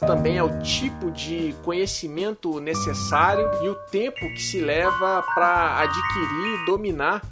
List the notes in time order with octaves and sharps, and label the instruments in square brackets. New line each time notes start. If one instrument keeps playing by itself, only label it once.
[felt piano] D#2 D#5
[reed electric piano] G2 D6
[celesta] F#6 G6
D5 C#6
[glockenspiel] B6 C#7 F7
C6 C#6 F#6
A#5 F#6 G6
D6 D#6 A#6 F7 G7
C6 A#6 B6 C#7
A#6 D#7 F7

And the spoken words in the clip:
também ao tipo de conhecimento necessário e o tempo que se leva para adquirir e dominar